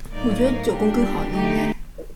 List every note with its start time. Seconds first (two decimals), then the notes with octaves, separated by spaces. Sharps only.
0.12 A2 F#3 A#3 D#4 D5
0.43 A#4
0.71 A#2 G3 D4 G4
1.31 D3 A3 D#4 G4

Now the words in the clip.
我觉得九宫更好用哎。